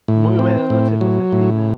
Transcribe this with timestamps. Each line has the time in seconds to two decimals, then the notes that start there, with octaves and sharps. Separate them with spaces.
0.08 A2
0.39 C4
0.70 A2
1.01 F#3
1.32 A2